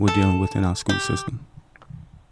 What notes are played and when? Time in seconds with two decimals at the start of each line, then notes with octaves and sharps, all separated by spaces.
0.08 A4
0.89 G4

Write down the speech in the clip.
we're dealing with in our school system?